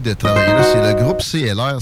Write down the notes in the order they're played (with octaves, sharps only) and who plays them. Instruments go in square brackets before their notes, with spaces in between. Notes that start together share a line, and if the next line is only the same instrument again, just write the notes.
[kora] D#5
C5
D#4
F#4